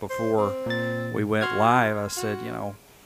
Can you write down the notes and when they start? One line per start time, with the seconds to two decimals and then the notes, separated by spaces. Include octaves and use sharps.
0.10 C5
0.38 C4
0.66 A#2 A6
1.41 F#4 C6 F6 G#6
2.17 F#4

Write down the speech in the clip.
before we went live i said you know